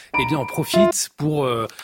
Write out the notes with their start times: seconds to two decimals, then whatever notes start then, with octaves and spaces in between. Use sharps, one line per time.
0.14 A#5 B5 D7
0.74 F4 E5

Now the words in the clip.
eh bien, en profite pour euh,